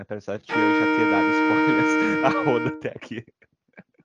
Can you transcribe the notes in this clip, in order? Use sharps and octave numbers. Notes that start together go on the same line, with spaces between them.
D#4 A#4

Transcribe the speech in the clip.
Apesar de eu já ter dado spoilers a roda até aqui.